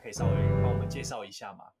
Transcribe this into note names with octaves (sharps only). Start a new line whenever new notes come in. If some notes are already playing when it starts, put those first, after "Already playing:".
F#1 G2 E3 G3